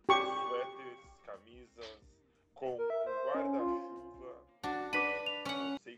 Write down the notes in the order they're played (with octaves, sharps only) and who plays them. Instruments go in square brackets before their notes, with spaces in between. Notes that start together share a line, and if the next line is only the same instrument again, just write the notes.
[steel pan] G4 C#6
[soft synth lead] A#4
E5
C5
C#4
F4
[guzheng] D4 [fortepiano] F#4
[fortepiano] D4 B4 [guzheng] B5 [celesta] D6 B6 D#7
[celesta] F7
[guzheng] C#4 F#5